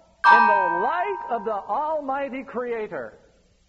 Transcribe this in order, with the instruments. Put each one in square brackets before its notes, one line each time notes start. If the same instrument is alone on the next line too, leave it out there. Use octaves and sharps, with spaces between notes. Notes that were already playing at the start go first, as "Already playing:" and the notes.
[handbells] G#5 A#5 B5 D6 G6